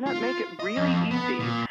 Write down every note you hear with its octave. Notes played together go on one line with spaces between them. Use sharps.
F4
D#5
F2
B3
A#2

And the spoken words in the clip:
not make it really easy